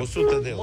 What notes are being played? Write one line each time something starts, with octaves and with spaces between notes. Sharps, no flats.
G#4